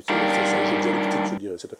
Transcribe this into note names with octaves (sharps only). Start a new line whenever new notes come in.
G3 D4 D#4 G4 A#4 F5